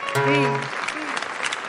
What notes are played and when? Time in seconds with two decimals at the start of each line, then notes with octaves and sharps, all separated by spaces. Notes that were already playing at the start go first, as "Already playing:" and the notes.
Already playing: C#5
0.15 C#3